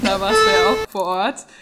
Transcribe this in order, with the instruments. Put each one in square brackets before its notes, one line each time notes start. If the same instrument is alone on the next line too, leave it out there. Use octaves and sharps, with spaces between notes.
[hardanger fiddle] A4